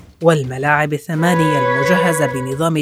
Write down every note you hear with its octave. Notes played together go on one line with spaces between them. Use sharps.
B4 C#5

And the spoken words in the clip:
والملاعب الثمانية المجهزة بنظام